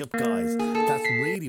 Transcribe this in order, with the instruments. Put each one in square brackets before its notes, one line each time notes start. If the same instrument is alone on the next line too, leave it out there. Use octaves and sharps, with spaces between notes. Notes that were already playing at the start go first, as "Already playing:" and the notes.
[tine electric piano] A#3
[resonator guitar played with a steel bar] G#4
A4
[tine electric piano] B6 C7